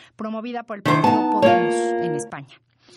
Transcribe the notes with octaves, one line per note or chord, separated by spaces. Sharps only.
D#3 E3 D4 C5
B3 D#4 A5
A#3 F4 C#5